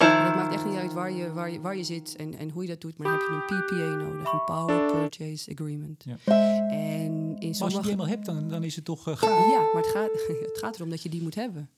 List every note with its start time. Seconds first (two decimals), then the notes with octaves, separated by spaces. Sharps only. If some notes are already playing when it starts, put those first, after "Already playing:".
0.01 D#3 F3 E4
3.05 G4 B5 D#6 G6
3.51 F#6 G6
4.25 E5 B5 C#6
4.69 D4 A4
6.27 G#3 C5 E5
9.23 A4